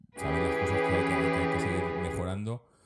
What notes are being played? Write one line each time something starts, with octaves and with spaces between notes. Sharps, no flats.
E3 C#4 G4 G#4 B4